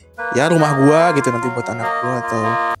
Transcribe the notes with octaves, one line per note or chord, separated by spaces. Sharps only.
A#3 B4
A#3
A#3 D#5
A#3
F4 F5
F4
F#3
F#3
A#3 D#5
F4
F4
A#3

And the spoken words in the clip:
ya rumah gua gitu nanti buat anak gua atau